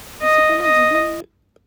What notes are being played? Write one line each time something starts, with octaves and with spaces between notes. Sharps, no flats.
D#5
D#5